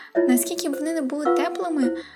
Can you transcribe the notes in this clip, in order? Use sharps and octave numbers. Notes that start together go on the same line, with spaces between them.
E4 F4 C#5 D#5 E5
C5
F4 B4 F5 F#5 C#6 E6
E4 C5